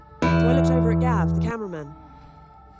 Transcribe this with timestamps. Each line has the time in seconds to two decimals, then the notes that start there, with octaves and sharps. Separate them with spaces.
0.22 E2 E4